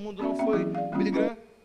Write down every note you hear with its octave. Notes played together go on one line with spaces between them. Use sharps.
B3 C#4 F#4 D5 E5
A#3 C4 C#4 E5
E3 F#3 E4 G#4
D5 F5
G3 A#3 C4 C#4 F4
C#4 E4 B4 D#5